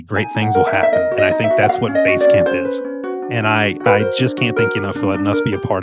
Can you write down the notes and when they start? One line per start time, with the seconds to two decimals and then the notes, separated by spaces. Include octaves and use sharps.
0.16 D#4 G#5
0.35 D#4
0.42 F#5
0.55 A#4
0.67 E5
0.74 D#4
0.83 E5
0.92 A#4 D#5
1.11 F#4
1.18 D#5
1.31 D#4
1.44 E5
1.50 F#4
1.63 F#5
1.69 F#4 F5
1.88 C#4
1.95 D#5
2.08 F#4
2.21 D5
2.27 C#4
2.46 C#4 C5
2.65 B4
2.84 C#4
3.04 F#4
3.22 D4
3.42 D4
3.61 F#4
3.80 F#4
3.86 B4
3.99 A#4 C5
4.19 D4
4.38 F#4
4.56 A#4
4.76 G4
4.95 D4
5.14 D4
5.33 A#4
5.53 G4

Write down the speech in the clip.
great things will happen. And I think that's what BASE Camp is. And I, I just can't thank you enough for letting us be a part